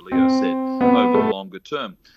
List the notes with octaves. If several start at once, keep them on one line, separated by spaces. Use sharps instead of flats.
C4
B3
A3